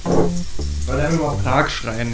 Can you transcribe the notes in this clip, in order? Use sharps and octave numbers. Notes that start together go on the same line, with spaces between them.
F3
D2
G2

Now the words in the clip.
Ich wollte einfach mal Prag schreien.